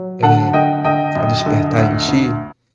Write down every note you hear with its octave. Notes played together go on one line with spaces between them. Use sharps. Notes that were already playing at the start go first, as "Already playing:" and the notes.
Already playing: F#3
D3 F#5 A5
D3 D#5 G5
D3 D#5 G5
F#2
D3
D2
D2